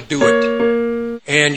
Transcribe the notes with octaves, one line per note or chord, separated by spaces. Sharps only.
A#3 C#5
A#3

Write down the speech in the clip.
do it. And